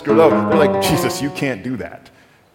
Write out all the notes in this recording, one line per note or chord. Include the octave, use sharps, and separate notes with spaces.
A2 A3
A3
G#2 G#3
G2 G3
G3
F#3
F3
F#3